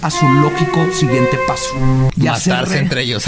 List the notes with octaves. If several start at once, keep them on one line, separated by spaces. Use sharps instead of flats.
F4
F#4
C5
C3